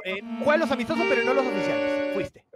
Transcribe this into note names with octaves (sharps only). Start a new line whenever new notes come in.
A3 A#3
G4 A#4
D4 F#4 C#5